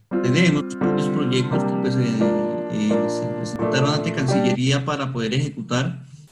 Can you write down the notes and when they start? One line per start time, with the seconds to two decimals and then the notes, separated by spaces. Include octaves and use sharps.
0.11 G3 C4 F4
0.81 D3 G3 C4 F4
1.51 C3 G3 A#3 D4 G4
2.20 F3 A#3 D4
2.90 A#2 F3 A#3 D4
3.59 A#2 F3 A3 D4
4.28 G3 D4 G4